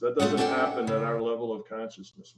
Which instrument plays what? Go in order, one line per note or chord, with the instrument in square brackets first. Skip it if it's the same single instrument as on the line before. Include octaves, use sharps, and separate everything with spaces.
[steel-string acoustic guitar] A3 F4 F#4 F#5
C#4 D4 A4 C#5 F#5 G5
C#3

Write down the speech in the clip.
That doesn't happen at our level of consciousness.